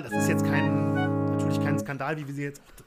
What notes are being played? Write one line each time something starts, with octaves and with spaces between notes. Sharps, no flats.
G#2 D#3 G#3 C#4 G#5
A#5
F#5